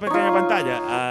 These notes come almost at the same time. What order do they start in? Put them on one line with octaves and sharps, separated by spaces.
C#5 D#4 F4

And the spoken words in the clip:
pequeña pantalla